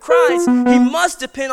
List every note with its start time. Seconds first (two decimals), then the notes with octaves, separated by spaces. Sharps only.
0.10 B4
0.28 F4
0.47 B3
0.66 B3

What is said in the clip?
Christ, he must depend